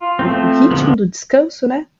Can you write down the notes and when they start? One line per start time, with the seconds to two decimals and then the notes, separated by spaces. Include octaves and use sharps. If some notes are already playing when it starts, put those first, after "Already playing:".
Already playing: F4
0.19 F3 A3 C4
0.71 D3 F3 G#3 B3